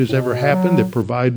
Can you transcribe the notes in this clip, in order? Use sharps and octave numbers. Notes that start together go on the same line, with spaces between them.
A2
B2
F#3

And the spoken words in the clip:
has ever happened, that provide